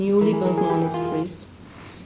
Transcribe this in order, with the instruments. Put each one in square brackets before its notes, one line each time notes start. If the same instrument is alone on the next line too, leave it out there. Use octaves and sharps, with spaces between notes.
[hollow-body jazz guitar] E3 [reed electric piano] A#4
[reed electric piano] G#4
[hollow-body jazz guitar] E3 [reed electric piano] A#4
[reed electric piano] G#4
[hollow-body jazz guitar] E3 [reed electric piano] G4
[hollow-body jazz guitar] F4